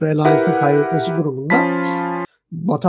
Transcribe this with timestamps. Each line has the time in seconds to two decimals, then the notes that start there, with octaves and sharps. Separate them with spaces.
0.25 E4 G4 A#4 B4 E5 F#5
1.50 F3 C#4 F4 A5 B5 B6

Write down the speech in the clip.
ve Alliance'ın kaybetmesi durumunda. Batı